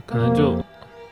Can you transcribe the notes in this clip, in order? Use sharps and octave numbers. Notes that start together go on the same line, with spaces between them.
F2 C3 A#3